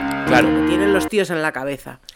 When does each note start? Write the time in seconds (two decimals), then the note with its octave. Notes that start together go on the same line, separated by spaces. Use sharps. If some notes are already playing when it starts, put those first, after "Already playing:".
Already playing: C#2 C#3
0.26 D#2 D#3